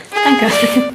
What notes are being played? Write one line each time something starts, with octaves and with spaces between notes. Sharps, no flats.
G#4
D5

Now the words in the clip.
Danke.